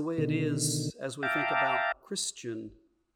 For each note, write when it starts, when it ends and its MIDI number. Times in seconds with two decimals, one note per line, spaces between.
0.18 0.90 47
0.18 0.90 50
0.18 0.90 51
1.23 1.92 76
1.23 1.92 77
1.23 1.92 79
1.23 1.92 81
1.23 1.92 82
1.23 1.92 86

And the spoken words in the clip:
way it is as we think about Christian